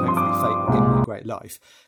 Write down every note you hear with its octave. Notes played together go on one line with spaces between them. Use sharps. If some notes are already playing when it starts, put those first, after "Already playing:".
Already playing: G2 F3 C4 D#6
C6
D6
C2 A#2 G#3